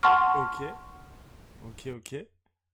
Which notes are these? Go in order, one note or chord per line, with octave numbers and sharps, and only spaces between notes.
F#5 A5 C6 C#6 F6